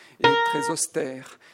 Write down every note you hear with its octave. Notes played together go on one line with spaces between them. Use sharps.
A#4